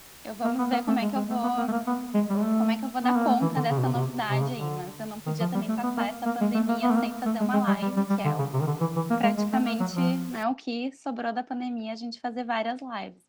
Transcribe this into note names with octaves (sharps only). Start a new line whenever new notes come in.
A#3
B3
A#3
A3
G#3
G#3
A3
B3
A#3
A3
A#3
B3
G#3
G3
G#3
A3
B3
A#3
A3
E3
D3
C#3
B2
C3
B2
C3
C3
C#3
D3
D#3
F3
G3
A3
B3
A#3
A#3
G#3
A3
A#3
B3
A3
A#3
A3
G#3
G#3
G3
G3
G3
G3
D3
C#3
C3
D#3
D3
E3
E3
A#3
G#3
G#3
A3
A#3
F#3
F3